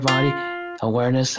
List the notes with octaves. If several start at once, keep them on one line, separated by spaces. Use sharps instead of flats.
F4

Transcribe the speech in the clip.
body, awareness